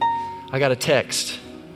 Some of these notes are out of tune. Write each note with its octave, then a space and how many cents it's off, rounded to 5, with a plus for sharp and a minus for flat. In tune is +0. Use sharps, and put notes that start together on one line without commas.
A#5 -10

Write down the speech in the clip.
I got a text